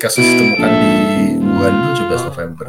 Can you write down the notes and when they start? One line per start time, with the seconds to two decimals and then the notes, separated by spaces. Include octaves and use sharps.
0.17 B2 E4 D7
0.58 A#1 A4 E5
1.15 D#1
1.46 F4